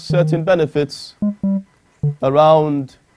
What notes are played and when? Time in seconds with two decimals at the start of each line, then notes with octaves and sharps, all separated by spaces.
0.10 D#3
1.22 G#3
1.43 G3
2.03 D3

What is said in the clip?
certain benefits around